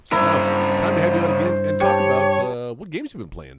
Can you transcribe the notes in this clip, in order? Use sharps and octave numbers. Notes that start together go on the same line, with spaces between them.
E2 G2 C#3 E4 A#4 C5
G4 C#5 A5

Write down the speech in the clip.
So now, time to have you on again and talk about uh, what games you've been playing